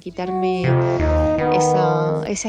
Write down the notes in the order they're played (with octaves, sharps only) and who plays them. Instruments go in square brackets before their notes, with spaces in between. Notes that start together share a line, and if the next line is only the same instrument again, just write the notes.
[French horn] F#4
[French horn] F2 [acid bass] C3
[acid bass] D#2 [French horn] D#4
[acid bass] D#3 [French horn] B3